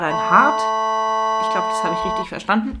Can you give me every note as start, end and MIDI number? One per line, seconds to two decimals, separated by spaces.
0.09 2.22 57
0.09 2.22 83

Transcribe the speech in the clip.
dann hart, ich glaube, das habe ich richtig verstanden.